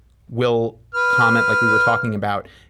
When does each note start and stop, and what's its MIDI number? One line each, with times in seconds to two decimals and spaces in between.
0.95 2.10 71
0.95 2.10 89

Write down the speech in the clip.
will comment like we were talking about